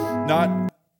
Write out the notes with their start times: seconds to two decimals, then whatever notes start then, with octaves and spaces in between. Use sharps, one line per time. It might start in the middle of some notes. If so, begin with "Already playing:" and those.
Already playing: G#2 E4 G#4
0.09 B3
0.36 F#3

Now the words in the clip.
not